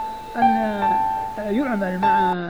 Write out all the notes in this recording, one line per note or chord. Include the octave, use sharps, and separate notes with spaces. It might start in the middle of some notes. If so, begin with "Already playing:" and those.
Already playing: A5
G5
A5
A5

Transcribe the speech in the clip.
أن يعمل مع